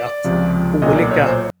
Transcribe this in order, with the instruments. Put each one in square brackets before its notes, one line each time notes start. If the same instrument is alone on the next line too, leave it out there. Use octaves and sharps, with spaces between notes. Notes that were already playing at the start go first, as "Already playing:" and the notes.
Already playing: [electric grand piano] D5
C#2 C3 F3
B1 A#2 F#3 D#5
D5
C#5
C5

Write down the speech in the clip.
att olika